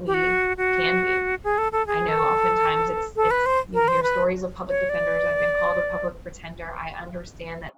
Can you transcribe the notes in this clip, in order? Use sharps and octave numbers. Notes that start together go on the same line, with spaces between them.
G4
F#4
F#4
G#4
A4
A4
G#4
A4
A4
B4
C5
A#4
C5
B4
C#5
D5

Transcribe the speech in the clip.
we can be. I know oftentimes it's it's you hear stories of public defenders. I've been called a public pretender. I understand that